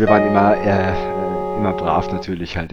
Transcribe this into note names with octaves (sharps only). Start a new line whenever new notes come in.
F#3 G#4 D#5